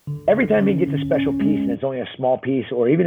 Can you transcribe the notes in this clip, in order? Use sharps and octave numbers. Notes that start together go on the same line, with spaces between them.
D3
D3
C#4
C#4
C#4
G#3